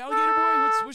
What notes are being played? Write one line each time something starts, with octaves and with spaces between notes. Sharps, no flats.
A4